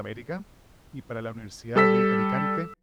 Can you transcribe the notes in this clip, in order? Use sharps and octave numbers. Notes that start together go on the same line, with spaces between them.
G3 A4 E6 B6